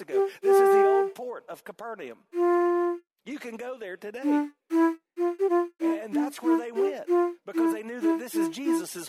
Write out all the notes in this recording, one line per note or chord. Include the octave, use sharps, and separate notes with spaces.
G4
G4
F4
D4
E4
F4
G4
F4
E4
D4
E4
G4
F4
E4
E4
E4
E4